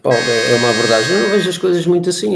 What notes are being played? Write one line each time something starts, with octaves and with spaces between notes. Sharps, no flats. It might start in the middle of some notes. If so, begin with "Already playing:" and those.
B3 C5 C#5 D#5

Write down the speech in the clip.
é, é uma abordagem. Eu não vejo as coisas muito assim.